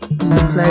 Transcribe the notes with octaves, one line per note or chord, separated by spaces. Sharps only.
D3
E3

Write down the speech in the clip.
It's All a pleasure.